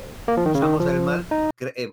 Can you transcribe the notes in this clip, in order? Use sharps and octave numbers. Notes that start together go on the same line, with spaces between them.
A#3
F3
D#3
C#3
D#3
F3
D#4